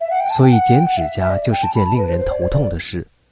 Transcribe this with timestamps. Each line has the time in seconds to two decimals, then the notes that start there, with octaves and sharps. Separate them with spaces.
0.01 E5
0.10 F#5
0.20 G5
0.30 A5
0.42 G5
0.52 F#5
0.74 G5
0.86 F#5
0.97 E5
1.24 E5
1.30 D5
1.52 G5
1.63 A5
1.75 B5
1.86 A5
1.97 B4
2.08 C5
2.20 C5
2.31 D5
2.41 C5
2.53 D5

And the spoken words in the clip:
所以剪指甲就是件令人头痛的事。